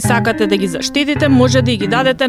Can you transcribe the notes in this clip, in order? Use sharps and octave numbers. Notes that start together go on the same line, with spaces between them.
G#2 B2 G#3 G4 G#5
D4 D#4
C4
G2 C3 C4 G#4 B4 A5
D#3 E3 G3 D4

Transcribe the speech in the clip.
сакате да ги заштедите, може да ги дадете